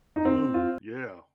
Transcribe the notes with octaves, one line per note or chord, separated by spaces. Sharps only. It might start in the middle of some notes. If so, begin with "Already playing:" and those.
D#4
C4
F4